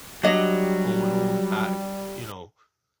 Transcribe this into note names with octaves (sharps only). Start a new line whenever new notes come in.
F#3 G3 D4 D#5